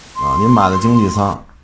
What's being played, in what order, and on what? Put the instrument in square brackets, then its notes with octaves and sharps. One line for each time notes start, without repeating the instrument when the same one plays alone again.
[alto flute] C6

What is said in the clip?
啊，你买的经济舱，